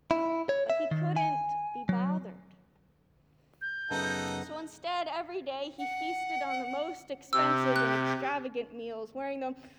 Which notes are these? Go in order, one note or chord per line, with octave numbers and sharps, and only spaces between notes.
E4
C#5
E5
D#3
G#5
F#3
G6
F#2 C#3 B3 D#4 A4 F#5
F#5
C3 G4 E6
F#6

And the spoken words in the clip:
But he couldn't be bothered. So instead, every day he feasted on the most expensive and extravagant meals, wearing the